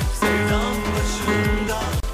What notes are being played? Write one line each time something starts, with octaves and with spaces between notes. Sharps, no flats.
G#3
G#3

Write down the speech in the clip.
sevdam başımda